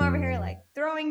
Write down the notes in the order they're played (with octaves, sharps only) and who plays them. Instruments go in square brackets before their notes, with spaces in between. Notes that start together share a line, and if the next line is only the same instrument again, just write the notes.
[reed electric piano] F2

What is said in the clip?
over here like throwing